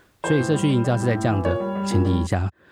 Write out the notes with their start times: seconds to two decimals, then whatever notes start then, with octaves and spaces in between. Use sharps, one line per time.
0.24 E3 C5
0.39 A2
0.54 G3
0.70 G3
0.84 G3
1.00 A2
1.15 A2
1.29 E3
1.45 A#2 C#5
1.60 G3
1.75 G3
1.90 A#2
2.05 G3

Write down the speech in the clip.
所以社区营造是在这样的前提下，